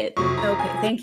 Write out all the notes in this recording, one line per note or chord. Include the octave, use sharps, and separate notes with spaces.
F2 C3 F#3 C#6
A#5
G#5